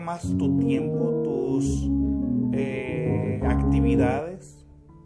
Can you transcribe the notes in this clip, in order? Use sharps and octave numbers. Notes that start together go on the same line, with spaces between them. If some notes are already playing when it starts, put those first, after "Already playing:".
F#2
C#3
A#3
D#3
A#3
E4
F#4
C#3
C#2
C#4
G#3
B2
G#3
G#4
G#4
D#3
G#2
G#2
C#2
C#3
A#3
G#2